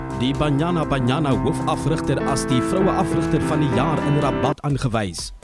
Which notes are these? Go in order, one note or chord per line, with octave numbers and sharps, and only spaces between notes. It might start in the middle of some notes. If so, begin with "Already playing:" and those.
Already playing: C2
C3
E3
C4
C2
C3
E2
E3
A3
E4
E2
E3
C3
G3
D4
C3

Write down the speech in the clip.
Die Banyana Banyana hoofafrigter as die vroue afrigter van die jaar in Rabat aangewys.